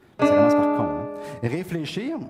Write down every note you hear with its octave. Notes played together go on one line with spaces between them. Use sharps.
G#3 D4